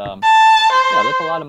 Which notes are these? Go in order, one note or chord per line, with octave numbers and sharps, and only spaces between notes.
A5
C5